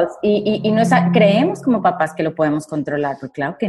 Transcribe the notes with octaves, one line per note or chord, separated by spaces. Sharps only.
C#3 F3